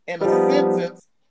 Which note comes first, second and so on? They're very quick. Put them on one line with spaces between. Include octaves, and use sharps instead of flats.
G3 F3 D#4 B3